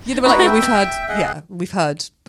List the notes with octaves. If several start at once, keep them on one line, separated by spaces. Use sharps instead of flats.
D#4 E4 F#4 B4
E5 G5
G#4 D#5 F#5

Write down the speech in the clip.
Yeah, they were like, yeah, we've heard, yeah, we've heard.